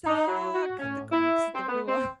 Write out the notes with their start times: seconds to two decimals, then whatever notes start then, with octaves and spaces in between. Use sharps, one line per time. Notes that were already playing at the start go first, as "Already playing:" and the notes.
0.05 D#4
0.26 F#3
0.53 F#4
0.79 C#4
1.11 E4
1.54 C4
1.67 B3
1.87 C4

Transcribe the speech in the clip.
Tak, Donalda. te komiksy to było.